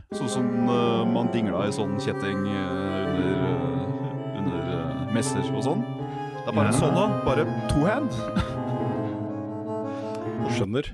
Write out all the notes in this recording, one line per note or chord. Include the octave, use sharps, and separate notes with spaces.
G#3 G4
C4
G3
G4
G3
E4
F3
F#3 E4
C4
E4
C4
C#3 C4
G4
G4
G4
C4
G4
G4
E4
D3 D5
C#3 E4
C3
C#3 A4
C4
C4
A4
E4
A4
C#3
C3 E4
D5
D5
D5
C#3
C3 A4
E4
D5
D5
D3 G#4
G#5
C5
G#4
B2
C3 G#4
B2 D#5
B2 C5
A#2 G#5
A2 G#5
D#5
C5
C5
D#5
C5
C3
B2 G#4
A#2 C5
A2
G#2 A3
A3
C#4
A3
A3
C#4
A3
F4
A2
A#2 G#4
B2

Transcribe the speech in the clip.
Sånn som sånn, man dingla i sånn kjetting under, under messer og sånn. Det er bare Ja. sånn en, bare two hand. Skjønner.